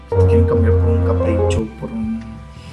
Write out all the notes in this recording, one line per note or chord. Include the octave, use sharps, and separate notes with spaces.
F#2 A#4
F2
F2
F2 C5
G#4